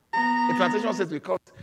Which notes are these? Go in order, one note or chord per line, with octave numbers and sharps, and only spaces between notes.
B3 A#5